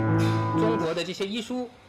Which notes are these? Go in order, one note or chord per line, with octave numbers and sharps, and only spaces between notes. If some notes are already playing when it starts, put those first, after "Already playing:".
Already playing: A2
E3
E3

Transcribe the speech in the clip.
中国的这些医书